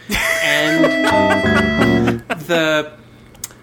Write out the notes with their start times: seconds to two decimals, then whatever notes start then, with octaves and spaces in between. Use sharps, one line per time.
0.21 E5
0.77 C4 D#4
1.12 G2 D#5 A5
1.43 D2 G2 G#6
1.78 A#2 F#3 C#4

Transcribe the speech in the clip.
and the